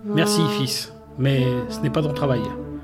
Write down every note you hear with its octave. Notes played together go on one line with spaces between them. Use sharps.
G#3
B3
A3
B3